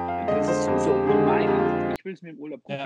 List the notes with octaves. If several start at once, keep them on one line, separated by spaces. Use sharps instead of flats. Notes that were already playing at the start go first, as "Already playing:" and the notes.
Already playing: F2 G5
F5
D3 G#3 D#5
C5
F2 G4
G4
D3 G#3 G#4
F4
F2 G4
F4
G4